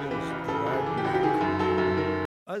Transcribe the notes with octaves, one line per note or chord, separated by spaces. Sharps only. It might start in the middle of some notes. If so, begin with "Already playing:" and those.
Already playing: C#2 C#3 G4
E3 B4
C#2
C#3 A4
C#2
G#4
E3
G4
C#2 F#4
G4
D#3 G#4
F#2
F#3 A4
F#2
D#3 A#4